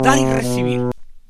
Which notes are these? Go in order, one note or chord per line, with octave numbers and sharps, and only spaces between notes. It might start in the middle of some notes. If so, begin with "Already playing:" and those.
Already playing: C3
B2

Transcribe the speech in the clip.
dar y recibir.